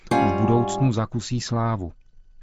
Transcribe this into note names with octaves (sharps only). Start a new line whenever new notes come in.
G#2 G3 C#4 F4 F#5 G#5